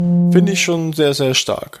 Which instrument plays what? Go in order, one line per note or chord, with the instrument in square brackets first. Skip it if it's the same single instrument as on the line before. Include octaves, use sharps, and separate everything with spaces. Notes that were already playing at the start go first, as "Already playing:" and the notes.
Already playing: [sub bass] F3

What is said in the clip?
Finde ich schon sehr, sehr stark.